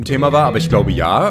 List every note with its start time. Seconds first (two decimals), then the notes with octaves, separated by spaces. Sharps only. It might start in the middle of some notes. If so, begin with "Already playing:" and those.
Already playing: F#2
0.09 D3
0.18 D#3
0.30 D3
0.44 D#3
0.57 E3
0.70 C2 C3 E3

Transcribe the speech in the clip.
ein Thema war, aber ich glaube ja.